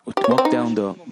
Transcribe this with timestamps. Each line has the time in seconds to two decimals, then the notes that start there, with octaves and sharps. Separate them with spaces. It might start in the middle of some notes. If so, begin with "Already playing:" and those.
0.17 G4
0.24 C#5
0.31 C5
0.38 C4
0.45 D#4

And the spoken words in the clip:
walk down the